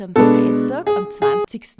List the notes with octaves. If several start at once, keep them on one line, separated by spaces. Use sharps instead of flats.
B2 G#3 B3 D4 A4
G#4
G#4